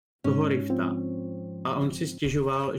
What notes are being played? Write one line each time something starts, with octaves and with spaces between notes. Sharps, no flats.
G#2 C#4
F3 C4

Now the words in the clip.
toho Rifta. A on si stěžoval,